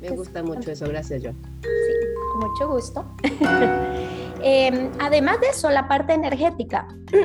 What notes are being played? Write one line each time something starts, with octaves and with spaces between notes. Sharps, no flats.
G#4 A#4
C6
B1 C#3 F#3 D4 B4 F#5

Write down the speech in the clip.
Me gusta mucho eso, gracias, Joan. Sí, con mucho gusto. Em, además de eso, la parte energética,